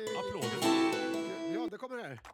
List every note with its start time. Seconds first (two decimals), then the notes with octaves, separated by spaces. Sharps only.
0.07 B4
0.42 F#4 A#4 F#5
0.62 C4 E4 F#4 G4 A4 A5
0.92 B4
1.14 E4